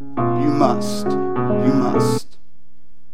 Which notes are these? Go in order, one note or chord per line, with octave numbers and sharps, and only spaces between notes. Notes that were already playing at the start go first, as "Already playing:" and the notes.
Already playing: C#3
B2 F4
G#3
C#3 F#4
B2
G#3
C#3
B2 A4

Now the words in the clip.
You must. You must.